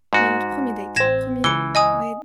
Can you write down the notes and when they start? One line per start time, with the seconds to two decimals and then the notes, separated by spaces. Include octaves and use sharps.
0.13 G#2 F#4
0.96 A1 C4 G#6 A#6 E7
1.44 C#2 E3 C#7 G7
1.75 D#5 G#5 D#6